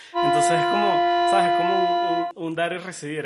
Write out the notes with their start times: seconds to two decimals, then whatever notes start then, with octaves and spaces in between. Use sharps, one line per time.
0.15 F4 B5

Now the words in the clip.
Entonces es como, ¿sabes? Es como un, dar y recibir.